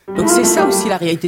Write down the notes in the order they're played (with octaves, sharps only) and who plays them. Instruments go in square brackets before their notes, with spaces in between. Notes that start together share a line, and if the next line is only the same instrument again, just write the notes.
[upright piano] G3
G#3
[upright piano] A3 [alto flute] E4
[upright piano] A#3 [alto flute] F4
[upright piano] A3
[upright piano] F#3 [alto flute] G4
[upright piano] G3